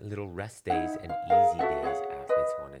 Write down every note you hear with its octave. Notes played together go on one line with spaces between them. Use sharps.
D#4 E4 F#5
F5
G#4 A#4 F5
F#4 A4 E5 F#5
G#4 C#5 F5 F#5
B4 D#5